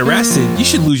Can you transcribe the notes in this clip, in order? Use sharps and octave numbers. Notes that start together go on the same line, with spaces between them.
A#3
F3
F2